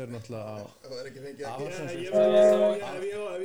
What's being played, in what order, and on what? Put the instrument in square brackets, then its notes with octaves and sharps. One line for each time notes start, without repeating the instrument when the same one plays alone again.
[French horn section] G#3 F#4 C5 D#5